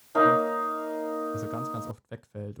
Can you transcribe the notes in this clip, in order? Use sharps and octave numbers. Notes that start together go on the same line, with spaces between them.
A#3 D#4 C#5 F5